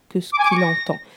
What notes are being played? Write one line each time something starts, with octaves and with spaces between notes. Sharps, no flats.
D6
G#5
D6
C#6
A#6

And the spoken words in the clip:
que ce qu'il entend.